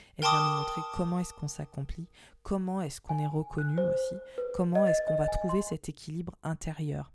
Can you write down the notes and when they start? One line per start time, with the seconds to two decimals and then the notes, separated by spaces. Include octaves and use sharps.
0.22 A#4 G5 A5 C6 D6 D#6
3.09 G#5
3.58 F#6
3.78 C5
4.38 B4
4.75 D#5
4.87 A6
5.08 D#5
5.28 G#5
5.49 C6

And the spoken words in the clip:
Elle vient nous montrer comment est-ce qu'on s'accomplit, comment est-ce qu'on est reconnu aussi, comment est-ce qu'on va trouver cet équilibre intérieur.